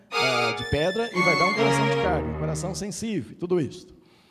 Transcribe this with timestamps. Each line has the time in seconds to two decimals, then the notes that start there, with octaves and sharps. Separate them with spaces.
0.13 G#4 A#4 F#5 D6 D#6 F6
0.57 A6
1.13 F#3 D4 C#6 C7
1.56 C#3 A#3 C#4 A#4
2.03 D#2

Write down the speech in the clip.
uh, de pedra, e vai dar um coração de carne, um coração sensível, tudo isso.